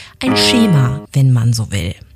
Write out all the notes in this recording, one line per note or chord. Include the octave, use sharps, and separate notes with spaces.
G#2